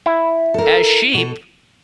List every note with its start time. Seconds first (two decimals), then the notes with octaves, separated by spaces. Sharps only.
0.06 E4
0.54 A4 A#4
1.14 B2 A4